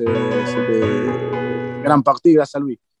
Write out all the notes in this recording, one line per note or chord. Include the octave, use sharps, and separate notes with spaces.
B2 B4
C#5
B4
B3 C#5
B4
C#5
B3 B4
B2 C#5
B2 G#4
B3 G#4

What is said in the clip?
Eh, c'était grande partie grâce à lui.